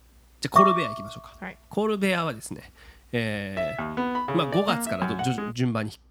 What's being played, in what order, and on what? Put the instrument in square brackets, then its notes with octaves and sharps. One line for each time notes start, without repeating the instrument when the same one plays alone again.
[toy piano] E5 C#6 D6
[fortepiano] E5
D#2
B3
B5
C#3
D5
A#3
E5
F#2
F#5
G#3